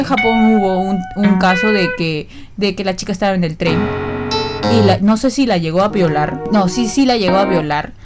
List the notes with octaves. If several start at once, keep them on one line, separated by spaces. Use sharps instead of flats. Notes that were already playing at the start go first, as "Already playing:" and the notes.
F#5
F#3
B4
F#1 B1
A4
G#2
D#3 F#4 A#4
C4 D#4 F4 A#4 F5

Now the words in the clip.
en Japón hubo un, un caso de que, de que la chica estaba en el tren y la, no sé si la llegó a violar. No, sí, sí la llegó a violar.